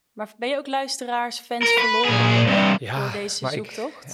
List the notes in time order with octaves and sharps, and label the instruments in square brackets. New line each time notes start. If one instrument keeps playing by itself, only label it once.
[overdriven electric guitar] A#4
B4
A#2 G#4
G2 C3